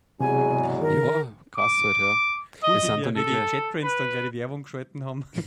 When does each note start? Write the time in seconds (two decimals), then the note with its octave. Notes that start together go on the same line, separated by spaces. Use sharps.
0.20 E2 C3 F#3 G#3 G#5
0.82 D#3 A#4
1.56 D6
2.62 D#5
3.16 A4
3.82 B4